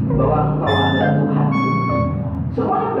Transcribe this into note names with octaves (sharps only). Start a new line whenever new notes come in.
A#1 A#4
G2 G#4 G#5 A6
D3 F5 G6
C#6
F2 D5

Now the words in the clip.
bahwa engkau adalah Tuhan. Semuanya